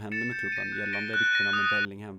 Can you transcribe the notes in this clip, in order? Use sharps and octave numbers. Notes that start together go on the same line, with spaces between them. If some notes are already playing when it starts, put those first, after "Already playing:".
A6 C#7 E7
G6
A#6 D#7
F#6
A#6 D7 G7
F#6
A#6 D#7
D#6